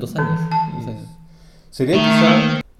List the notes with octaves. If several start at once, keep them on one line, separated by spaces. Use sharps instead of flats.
D#3 E3
A5
D#3 A3
A#3 B4 C5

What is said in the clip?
Dos años, Sí, dos años. Sería quizá